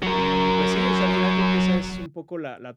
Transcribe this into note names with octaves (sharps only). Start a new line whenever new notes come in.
F#3 A#4